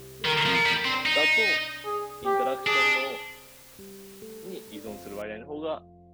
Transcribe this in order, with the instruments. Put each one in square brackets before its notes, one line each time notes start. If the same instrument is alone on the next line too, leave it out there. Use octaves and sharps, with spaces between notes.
[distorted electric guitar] D#3 [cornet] A#4
[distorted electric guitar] F3
G3
C4
D#4
[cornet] G#4
G4
[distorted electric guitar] D4 [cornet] G#4